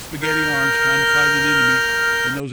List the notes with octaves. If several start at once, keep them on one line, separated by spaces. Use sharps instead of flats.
A#4 F6 G6